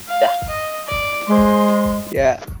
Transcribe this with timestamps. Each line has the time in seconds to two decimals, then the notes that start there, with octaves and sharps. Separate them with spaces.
0.09 F5
0.48 D#5
0.88 D5
1.28 G#3 C5